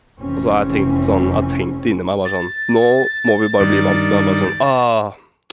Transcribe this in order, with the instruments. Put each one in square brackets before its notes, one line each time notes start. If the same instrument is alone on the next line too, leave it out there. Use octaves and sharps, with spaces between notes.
[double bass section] F1 E3 C4 C#4
[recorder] A6
[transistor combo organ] G2 D#3 D5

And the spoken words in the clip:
Og så har jeg tenkt sånn Jeg har tenkt inni meg bare sånn Nå må vi bare bli vant med bare sånn ah,